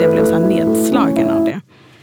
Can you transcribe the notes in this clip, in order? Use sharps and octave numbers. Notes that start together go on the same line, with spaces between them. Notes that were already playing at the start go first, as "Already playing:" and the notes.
Already playing: A3 E4 B4
A3
E4
A3
C#4
E4